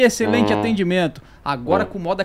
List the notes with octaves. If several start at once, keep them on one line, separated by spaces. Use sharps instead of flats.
G#2
F#2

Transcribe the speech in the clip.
excelente atendimento. Agora com moda